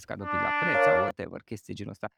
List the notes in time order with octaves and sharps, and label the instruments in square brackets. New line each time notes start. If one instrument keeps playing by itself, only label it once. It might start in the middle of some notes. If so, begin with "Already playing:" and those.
[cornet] D4
[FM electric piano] A#4 C#5 F5